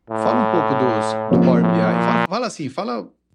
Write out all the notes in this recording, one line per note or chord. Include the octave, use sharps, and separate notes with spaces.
A2
G#2 C3 F3 A#3 C#4
A2
A#2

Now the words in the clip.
Fala um pouco dos, do Power BI. Fala, fala assim, fala,